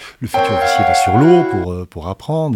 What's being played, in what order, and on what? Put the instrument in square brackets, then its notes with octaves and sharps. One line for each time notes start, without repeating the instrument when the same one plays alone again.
[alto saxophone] C4 [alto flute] A#4 [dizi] C#5 [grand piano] G5
[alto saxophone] F5 [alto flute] F#5
[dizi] E4 [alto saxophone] F#4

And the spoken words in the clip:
le futur officier va sur l'eau pour pour apprendre.